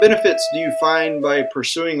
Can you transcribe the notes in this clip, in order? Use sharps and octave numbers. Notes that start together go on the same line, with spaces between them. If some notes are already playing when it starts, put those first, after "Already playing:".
Already playing: E5
D5
C#5
E5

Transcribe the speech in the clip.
benefits do you find by pursuing